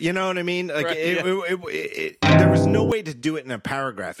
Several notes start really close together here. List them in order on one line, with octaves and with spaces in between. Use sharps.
G2 D#3 C3 E3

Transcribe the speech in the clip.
You know what I mean? Like, Right, it, yeah. it- it- it- there was no way to do it in a paragraph.